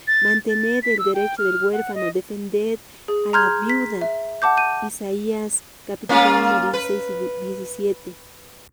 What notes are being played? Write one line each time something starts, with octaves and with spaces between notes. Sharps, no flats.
A6
A6
B6
E6
G5
F6
F#5
D#5
G#4
A#5 C6 F6 G6 G#6
B6
E5
F#5 A5 D6 G6
G6 D#7
A#3 C#4 F4
B4